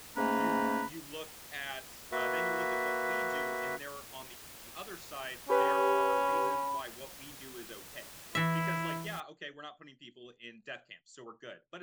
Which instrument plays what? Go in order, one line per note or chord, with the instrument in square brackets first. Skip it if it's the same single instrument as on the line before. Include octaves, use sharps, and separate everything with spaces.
[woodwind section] G#2 A3 A#3 C#4 B4 A#5
[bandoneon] A#3 F#4 B4 E5
[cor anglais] C#4 [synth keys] G4 B4 [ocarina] B5
[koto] E3 E5 [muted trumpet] E4